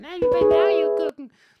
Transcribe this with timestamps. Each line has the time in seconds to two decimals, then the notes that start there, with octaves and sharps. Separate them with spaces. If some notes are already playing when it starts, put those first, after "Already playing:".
0.22 B4
0.32 C#5
0.41 G#4
0.51 E5